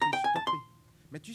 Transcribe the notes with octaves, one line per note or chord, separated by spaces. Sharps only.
A#5
G5
G#5
A5
C6